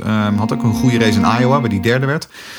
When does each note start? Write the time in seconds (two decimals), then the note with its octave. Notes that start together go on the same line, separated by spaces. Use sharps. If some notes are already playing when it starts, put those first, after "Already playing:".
0.17 A#3 C4